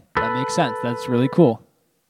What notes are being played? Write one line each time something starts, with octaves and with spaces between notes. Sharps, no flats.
A4 B4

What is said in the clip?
That makes sense. That's really cool.